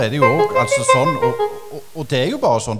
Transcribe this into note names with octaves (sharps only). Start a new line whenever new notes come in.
C5
G#4
C5
C#5
C5
C5
A#4
G#4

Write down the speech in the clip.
er det jo òg altså sånn. Og, og, og, det er jo bare sånn.